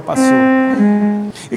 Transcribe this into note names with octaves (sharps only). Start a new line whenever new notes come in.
C4
G#3